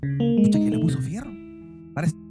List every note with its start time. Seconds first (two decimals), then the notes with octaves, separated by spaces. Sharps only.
0.03 C#3
0.20 A#3
0.37 G#3
0.54 D#4
0.72 A3
0.89 C3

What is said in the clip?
pucha que le puso fierro. Parece